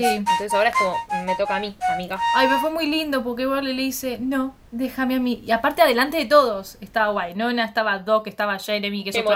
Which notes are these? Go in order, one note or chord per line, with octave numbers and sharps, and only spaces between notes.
F#5
A#5
A#5
C6
A#5
G#5
A#5
G#5
F#5
A#5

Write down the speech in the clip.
vez. Entonces ahora es como, me toca a mí, amiga. Ay, pero fue muy lindo porque Barley le dice, no, déjame a mí. Y aparte, adelante de todos, estaba Wynonna, estaba Doc, estaba Jeremy, que es Qué otro